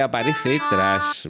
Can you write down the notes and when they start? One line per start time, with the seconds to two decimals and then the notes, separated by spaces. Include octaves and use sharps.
0.20 A4
0.45 E4
0.59 D4
0.97 D4